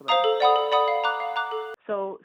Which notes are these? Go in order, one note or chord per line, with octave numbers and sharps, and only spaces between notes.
C5 F5 A#5 D#6
A4
D5 F#5 B5 D#6
A4
D5 F#5 B5 D#6
F5
A#5 D6 F#6
F5
A#5 D6 F#6
A4